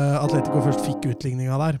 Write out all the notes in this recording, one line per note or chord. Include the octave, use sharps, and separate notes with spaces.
G#2 C4 D4 E4 A#5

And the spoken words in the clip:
Atletico først fikk utligninga der.